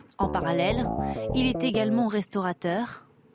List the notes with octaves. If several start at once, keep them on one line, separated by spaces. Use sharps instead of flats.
D2
C#3
D1
A1
C#2
A2
D#1
E3
C3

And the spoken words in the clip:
En parallèle, il est également restaurateur.